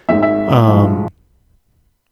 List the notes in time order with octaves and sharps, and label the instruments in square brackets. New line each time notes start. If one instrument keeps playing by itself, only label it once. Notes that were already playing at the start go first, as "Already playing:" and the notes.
[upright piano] G#1 G#2 D#3 E5
E5
B1 A2 F3 G#3